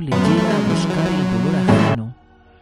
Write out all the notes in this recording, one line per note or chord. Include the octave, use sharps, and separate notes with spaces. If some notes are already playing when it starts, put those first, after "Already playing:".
F#2 B3
A3
A3
G#3
E3
F#3
E3
F#3
A1 A2 G#3
A3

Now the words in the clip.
le lleva a buscar el dolor ajeno